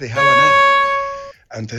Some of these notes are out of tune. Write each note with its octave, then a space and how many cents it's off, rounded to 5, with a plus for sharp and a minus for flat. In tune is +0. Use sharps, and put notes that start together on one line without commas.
C#5 +5